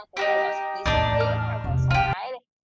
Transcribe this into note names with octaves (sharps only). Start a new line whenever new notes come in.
D#4 F#4 G4
E2 A2 D4 D#4 D5
F6
E2 C3
D#4 F4 G4